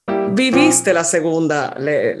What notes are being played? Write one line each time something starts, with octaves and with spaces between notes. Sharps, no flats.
G3 A#3 E4 G4
A#2 F3 C4